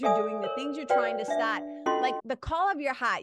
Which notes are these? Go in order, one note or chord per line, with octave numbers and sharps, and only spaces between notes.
A4 D5 E5 G#5 D#6
A#4 C#5
F#4 B4 C#5 D5 F5 G5
D4 E5
C#4 F4 F#4 A4 D#5 C6